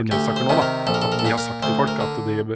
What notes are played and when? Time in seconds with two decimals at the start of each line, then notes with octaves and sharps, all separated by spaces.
0.11 D2 G4
0.36 C5
0.49 C3 D#3
0.62 A#4
0.87 A#1 A4
0.94 A#4
1.02 A4
1.12 A#4
1.19 A4
1.25 A#2 A#4
1.38 A#4
1.62 D2 C5
1.88 A#4
2.00 D3